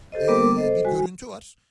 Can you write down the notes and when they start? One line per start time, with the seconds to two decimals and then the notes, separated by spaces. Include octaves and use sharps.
0.12 G4 A4 C5 D#5
0.28 G3 A#3 B3 A#4 D6
0.57 A4 C5 D#5
0.85 G3 F#4 G#5